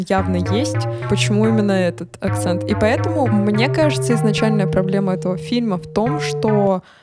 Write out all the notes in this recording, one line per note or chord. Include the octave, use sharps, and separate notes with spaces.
F#2
G#2
A#2
B2
A#2
G#2
G2
G#2
A#2
C3
C3
D#3
D#3
D3
C#3